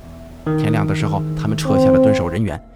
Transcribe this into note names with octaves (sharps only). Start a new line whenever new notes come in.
D#3
C4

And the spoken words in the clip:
天亮的时候，他们撤下了蹲守人员，